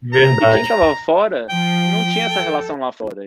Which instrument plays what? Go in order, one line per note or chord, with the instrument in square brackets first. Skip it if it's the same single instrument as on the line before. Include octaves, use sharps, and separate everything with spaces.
[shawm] A#5
[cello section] F3 [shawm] G5
[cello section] A4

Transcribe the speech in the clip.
Verdade. E quem estava fora não tinha essa relação lá fora.